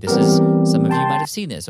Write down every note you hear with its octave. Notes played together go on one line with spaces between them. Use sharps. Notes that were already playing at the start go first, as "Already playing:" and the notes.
E3 G3 B3 C4 G4 A#4
G5 A5 C6